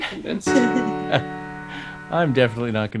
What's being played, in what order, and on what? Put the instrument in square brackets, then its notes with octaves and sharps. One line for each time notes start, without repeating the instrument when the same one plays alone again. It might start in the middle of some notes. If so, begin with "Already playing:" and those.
[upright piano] D3 F#3 F#4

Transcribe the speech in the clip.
convinced i'm definitely not going